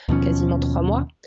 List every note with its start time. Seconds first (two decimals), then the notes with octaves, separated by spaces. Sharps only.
0.09 D#2 B2 F3 C#4